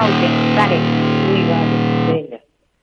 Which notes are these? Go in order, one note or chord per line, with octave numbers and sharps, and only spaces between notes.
A#2 D#3